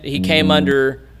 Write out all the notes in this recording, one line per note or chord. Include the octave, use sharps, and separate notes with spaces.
F#2
F#2